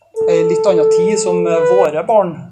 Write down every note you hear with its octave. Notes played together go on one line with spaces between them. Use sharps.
A4
B4